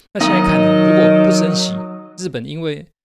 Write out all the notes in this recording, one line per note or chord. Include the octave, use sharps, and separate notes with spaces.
D#3 F#3 D#4 D#5